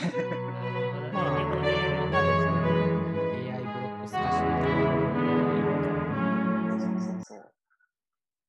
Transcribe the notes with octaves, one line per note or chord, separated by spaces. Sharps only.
B2 F#3 B4
B4
E2 D3 F#3 C#5
D5
F#2 E3 G#3 C#5
B4
G#2 G#3 B4
G#4
E2 C#3 E3 G#3 F#4
E4
E2 D3 G#3 B3
A2 F#3 C#4